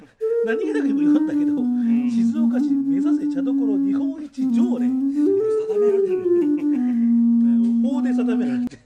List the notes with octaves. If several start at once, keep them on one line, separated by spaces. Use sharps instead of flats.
A4
A#4
A4
D#4
D4
C#4
D4
D#4
D4
B3
A#3
B3
A#3
A#3
B3
D4
C#4
C#4
D4
D4
C#4
C4
A#3
B3
B3
C4
C#4
D4
G4
A4
A4
G#4
G4
F#4
F4
D4
D4
B3
A#3
C4
B3